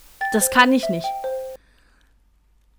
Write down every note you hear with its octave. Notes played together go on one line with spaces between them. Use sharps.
G5 A6
C5
C5
E5
G5
C5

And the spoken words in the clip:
Das kann ich nicht.